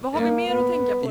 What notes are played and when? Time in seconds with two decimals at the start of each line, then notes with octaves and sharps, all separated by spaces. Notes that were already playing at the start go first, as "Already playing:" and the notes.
0.15 A#3
0.48 B3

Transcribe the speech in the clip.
Vad har vi eh, mer att tänka på ja.